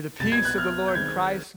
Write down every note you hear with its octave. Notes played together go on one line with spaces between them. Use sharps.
C2 B2 G3 B3 A6
G#6
F#6
F6
G6
D#3 G#3 C4 G#6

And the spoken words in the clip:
the peace of the Lord Christ